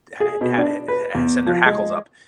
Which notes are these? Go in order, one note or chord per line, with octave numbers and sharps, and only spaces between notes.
G#4
B2
D4
B4
E2
F3
G#3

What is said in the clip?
ha- ha- send their hackles up